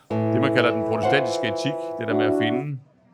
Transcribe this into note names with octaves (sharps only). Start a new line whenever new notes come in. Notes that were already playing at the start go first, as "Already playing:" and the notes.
A2 E3
F4 C5 F#5
D4 E4 F#4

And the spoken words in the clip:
det man kalder den protestantiske etik, det der med at finde,